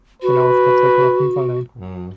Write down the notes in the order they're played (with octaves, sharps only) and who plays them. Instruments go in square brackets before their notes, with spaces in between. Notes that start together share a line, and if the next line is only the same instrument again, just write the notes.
[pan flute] F#4 [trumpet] B4